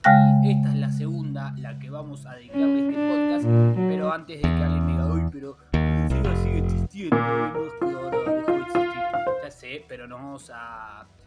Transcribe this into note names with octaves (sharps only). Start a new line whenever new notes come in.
C#3 G#3 F5 G5 F#6 A#6
C#4
D4
A#2
F#3
E2
D#2
C2
F1
A#2
A#4
F4
A#4
D#4
F4
F4
F5
C5